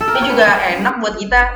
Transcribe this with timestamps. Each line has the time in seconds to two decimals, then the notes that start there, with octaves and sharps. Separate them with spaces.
0.01 A4
0.08 A#4
0.15 G5
0.22 C#5
0.29 B4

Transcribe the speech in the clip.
Ini juga enak buat kita.